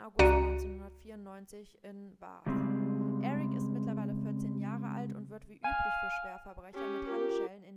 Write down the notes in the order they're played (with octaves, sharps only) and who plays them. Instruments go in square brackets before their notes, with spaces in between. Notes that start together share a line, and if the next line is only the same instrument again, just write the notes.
[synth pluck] C#2 F#4 D5 A#5 C#7 D#7
[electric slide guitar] C#3 G3 G#3 C4
[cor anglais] F5 [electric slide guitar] G#5
[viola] C#4 G4
[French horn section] F4 A#4 [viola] G4